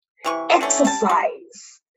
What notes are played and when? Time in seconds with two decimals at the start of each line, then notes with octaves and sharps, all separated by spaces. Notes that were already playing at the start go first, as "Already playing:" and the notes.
0.24 C3 E3 C#6
0.61 D3 E3 A3 C#4
0.85 G3 A5
1.09 G3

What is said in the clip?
exercise.